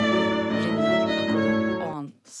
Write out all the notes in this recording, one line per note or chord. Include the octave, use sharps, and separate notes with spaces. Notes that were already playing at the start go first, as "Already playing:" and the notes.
Already playing: A2 A3 D4 D5
F#3
D4
A2 D#5
A3
E5
F#3
D4 D#5
A2
C#5
A3
F#3